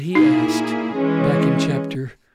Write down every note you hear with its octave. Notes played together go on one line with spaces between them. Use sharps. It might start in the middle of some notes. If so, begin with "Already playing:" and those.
A#2 A#3 D#4 E4 G#4
E3 G#3 C#4